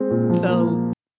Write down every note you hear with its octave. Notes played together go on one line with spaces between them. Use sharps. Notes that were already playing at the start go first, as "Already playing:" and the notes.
Already playing: G#3 C4
A#2
F3
A#3
A#3